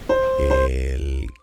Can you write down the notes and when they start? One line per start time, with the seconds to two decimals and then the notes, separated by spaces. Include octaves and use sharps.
0.09 C5
0.50 C5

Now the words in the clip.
El